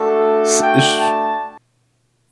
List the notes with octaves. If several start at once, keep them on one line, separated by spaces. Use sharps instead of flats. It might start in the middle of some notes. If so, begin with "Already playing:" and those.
Already playing: A3 D4 F#4 A4
G5
A5